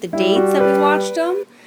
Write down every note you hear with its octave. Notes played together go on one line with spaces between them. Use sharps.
G3 E4
F#4
B4 D5